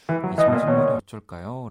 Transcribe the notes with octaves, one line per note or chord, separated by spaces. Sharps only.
E3
F#3
E3 D#5
B2
A#2
B2 C#5
A#2